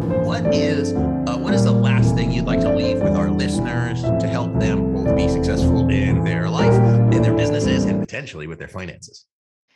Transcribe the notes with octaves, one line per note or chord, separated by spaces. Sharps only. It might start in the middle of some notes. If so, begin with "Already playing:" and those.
Already playing: A1 G2 F3 A#3
C5
G2 F3 A3 C4 D5
D2 D3 F3 C4
A#1 A#2 G3 A#3
F1 F2 E3 A#3
G2 F3 A3 C4 E5
D5
C5
E2 D3 G3 D5
E1 E2 E3
A1 A2 F3 C4 E5
C2 C3 F3 A3
F1 E2 E3 A3 C4 D5
E1 D2 C3 F3 C4
A1 A2 E3
A#1 A#2 G3 A#3 A#4
G4
F4
D4
A1 A2 E3 A3 E4
D4
E4
D4
A1 A2 G3 A#3 C4
D4